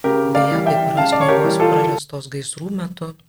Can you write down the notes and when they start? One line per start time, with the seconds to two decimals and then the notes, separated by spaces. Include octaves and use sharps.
0.04 C#3 G4 A#4
0.35 D5 F5
0.51 E3 G3
0.66 E5 G5
0.97 C#3 F5 A5
1.12 D5
1.21 C#5
1.28 G4 A#4
1.44 E3 G3
1.60 F4 A4